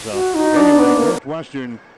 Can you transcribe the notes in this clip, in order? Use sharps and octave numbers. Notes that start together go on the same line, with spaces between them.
F#4
D#4
D4
B3
A#3